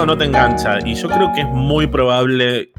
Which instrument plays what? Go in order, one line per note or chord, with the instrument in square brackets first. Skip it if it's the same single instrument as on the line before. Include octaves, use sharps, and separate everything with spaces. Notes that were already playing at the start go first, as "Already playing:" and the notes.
Already playing: [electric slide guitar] F#3 A#3
[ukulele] D#4 F#4 D5 G#5
A#4 D5 G#5